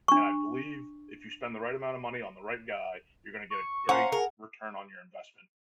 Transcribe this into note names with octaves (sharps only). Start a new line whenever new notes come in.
D4 C#6
C#6
C#4 C5 F5 F#5 A#5 C#6
G#4 A#4